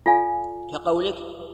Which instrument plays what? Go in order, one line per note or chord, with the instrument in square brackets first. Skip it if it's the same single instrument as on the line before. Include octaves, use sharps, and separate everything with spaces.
[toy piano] F4 A4 D5 F5 G#5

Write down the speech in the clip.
كقولك